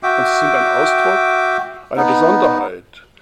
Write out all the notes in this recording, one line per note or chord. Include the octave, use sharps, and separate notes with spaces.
F#4 E5 G5 D6
B3 D#4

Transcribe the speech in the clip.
Und sie sind ein Ausdruck einer Besonderheit.